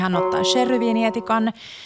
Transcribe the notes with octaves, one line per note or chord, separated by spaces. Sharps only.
F#3 C#5 C6